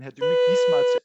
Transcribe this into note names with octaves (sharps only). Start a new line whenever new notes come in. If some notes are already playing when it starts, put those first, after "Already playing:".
B4